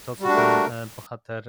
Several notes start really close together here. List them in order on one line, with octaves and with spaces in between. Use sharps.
G3 F#4 D4 A3 A#4